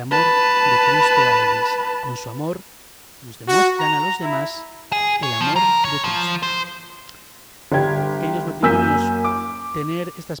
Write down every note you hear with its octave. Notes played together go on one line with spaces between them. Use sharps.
B4 A5
F#4
A#5
E4
G#4
C#5
F3
A#4
C#5
F3
C5
G1 G3 G4 G#6
F#2 A#3 G#5 E6 G6 B6
D6